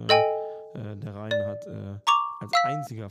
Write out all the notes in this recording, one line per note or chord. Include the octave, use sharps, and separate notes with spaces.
A4 D#5 G5 G#5
D5
A#5 C#6 D6 F7
F5 E6 B6